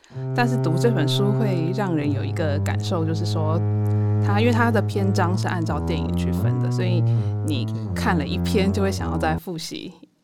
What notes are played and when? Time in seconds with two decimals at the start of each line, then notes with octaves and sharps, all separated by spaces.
0.14 C3
2.00 G#2
2.37 G2
2.73 G#2
4.95 G#2
5.32 A2
5.70 E2
6.06 F2
6.43 B2
6.81 A#2
7.18 G#2
7.54 A2
7.91 F2
8.29 F2
8.66 F#2
9.03 E2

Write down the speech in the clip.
但是读这本书会让人有一个感受，就是说，它因为它的篇章是按照电影去分的，所以你看了一篇就会想要再复习。